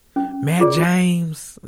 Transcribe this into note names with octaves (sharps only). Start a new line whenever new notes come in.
C#4
F4 G#4 D5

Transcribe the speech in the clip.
Matt James.